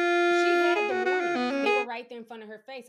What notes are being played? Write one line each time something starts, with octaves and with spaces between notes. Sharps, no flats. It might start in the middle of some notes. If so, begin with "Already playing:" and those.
Already playing: F4
G#4
F#4
F#4
F4
B3
C#4
G#4